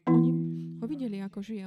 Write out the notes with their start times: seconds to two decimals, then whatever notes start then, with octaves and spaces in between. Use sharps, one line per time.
0.07 E3 B3 E4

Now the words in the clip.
Oni ho videli, ako žije.